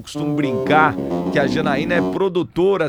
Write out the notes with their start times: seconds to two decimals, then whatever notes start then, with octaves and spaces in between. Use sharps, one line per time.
0.15 D3
0.43 C3
0.66 F#2
0.97 C#2
1.10 F2
1.26 F#2
1.40 B1
1.58 D#1
1.73 A#1
1.95 F#2